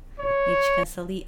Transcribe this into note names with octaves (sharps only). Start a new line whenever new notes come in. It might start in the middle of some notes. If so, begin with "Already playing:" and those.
C#5